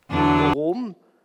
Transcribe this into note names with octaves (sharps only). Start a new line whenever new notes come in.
E2 D3 F#3 D4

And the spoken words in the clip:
warum